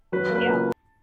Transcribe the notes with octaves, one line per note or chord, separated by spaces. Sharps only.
F#3 B4
A#3
B4
C#2